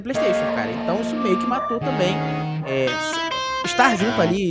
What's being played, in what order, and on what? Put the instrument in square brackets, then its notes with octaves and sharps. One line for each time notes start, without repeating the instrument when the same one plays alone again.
[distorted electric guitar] A#3 A4 [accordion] G4 C#5 F5 [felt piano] D#5
[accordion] F3
[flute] D6
[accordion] D2 C#4 G#4 [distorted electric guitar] D#3 [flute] F#5
[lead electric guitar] D#4
E4
C5
F4
A2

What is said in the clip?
PlayStation, cara. Então isso meio que matou também. é, é, estar junto ali